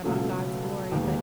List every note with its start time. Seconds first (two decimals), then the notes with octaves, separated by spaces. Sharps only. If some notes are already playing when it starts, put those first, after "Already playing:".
0.04 C#2 B2 F#3 A3 C#4
0.91 E1 D#2 D#3